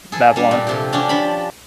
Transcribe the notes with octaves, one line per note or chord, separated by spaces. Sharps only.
G#4 A4 B4
G3 D4
A#2 F#4
F2 C3 G4
C#4 D4 F#4 G4
F3 D4 B5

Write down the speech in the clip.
Babylon,